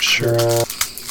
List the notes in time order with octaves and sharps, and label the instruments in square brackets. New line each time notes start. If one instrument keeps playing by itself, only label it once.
[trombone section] A#2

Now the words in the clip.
Sure.